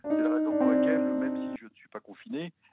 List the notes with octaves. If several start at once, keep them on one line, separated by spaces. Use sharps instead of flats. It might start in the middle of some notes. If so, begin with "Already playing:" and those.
D4
D#4
D4
C4
D4